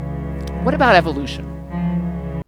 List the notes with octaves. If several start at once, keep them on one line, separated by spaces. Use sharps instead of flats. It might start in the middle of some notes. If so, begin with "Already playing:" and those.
Already playing: C#2 C#3 E3
F3
C#2 C#3 E3 F3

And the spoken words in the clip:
What about evolution?